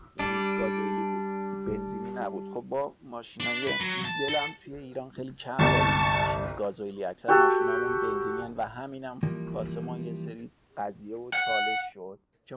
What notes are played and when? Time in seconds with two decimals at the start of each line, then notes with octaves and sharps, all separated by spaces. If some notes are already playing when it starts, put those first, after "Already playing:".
0.19 G3 D4
3.40 D4
3.67 B4
3.81 F#3
4.05 A5
4.29 A4
5.59 G1 C2 A5 C#6
7.28 F#4 G4 A4
9.23 E3 F3 G3 A#3
11.33 F#5